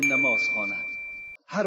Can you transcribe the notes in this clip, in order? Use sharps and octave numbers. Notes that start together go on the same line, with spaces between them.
D7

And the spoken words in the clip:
نماز خواند. هر